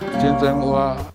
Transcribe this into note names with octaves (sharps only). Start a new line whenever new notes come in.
G3
C#4
A#3